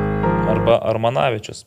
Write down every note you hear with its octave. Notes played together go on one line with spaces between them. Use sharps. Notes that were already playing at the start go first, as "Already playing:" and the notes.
Already playing: G#1 G#4
F3 A#4